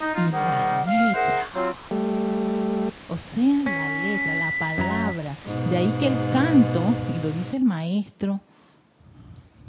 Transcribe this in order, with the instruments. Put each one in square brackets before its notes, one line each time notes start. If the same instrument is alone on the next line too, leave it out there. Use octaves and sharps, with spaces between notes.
[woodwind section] D#4
D#4 F4
G#2 D#3 G3 A#3 D#4 F#5
F5
E4 G#4 A#4 C5 F#5
F#3 C4 F4
[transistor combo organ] G3 A3
[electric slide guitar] C#4 [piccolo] B6
[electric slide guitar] F#2 F#3 A#5
[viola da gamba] G#2 B2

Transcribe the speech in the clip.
Y la letra. O sea, la letra, la palabra. De ahí que el canto, y lo dice el maestro,